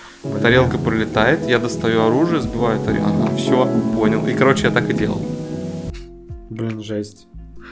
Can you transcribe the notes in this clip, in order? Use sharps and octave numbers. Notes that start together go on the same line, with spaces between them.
C#3 F#3 C#4 E4 G#4
E1 E2 C#3 E3 G#3
D#2 D#3 F#3
D#3 G#3 B3 E4
B2 A3 E4 B4
F#2 E3 G#3
D#3 G#3 D#4 A4 D#5
A2 F#3 B3 F#4
C#3 G#3 B3 F#4 A4
A1 G#2 E3 B3 D#4
C#3 F#3 A3 E4
B2 G#3 C#4 E4 A4
A2 F#3 A3
D#3 F#3 A3 D#4 G#4
G#2 E3 G#3
C#3 E3 G#3 D#4
B1 A2 E3 B3 F#4
D#3 F#3 B3
F#2 E3 B3